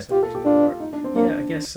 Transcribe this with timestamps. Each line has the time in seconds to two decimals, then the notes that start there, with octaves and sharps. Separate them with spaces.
0.11 F4 G4
0.23 A4
0.35 G4
0.46 D4 F4
0.80 D#4
0.93 D4
1.04 C4
1.16 A#3 D4